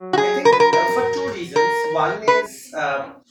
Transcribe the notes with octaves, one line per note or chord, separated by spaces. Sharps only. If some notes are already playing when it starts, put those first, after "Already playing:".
Already playing: F#3
F#4
G#4
A#4
B4
A#4
A#4
A#4
B4